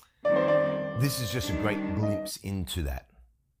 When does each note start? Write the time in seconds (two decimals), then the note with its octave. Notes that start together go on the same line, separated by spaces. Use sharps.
0.24 F2 D#3 G3 C4 D5
0.36 C5
0.48 D5
1.43 D#3 G3 D4
2.03 D#5